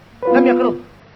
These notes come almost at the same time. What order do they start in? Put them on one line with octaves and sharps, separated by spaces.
B4 F4 B3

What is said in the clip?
لم يقرض.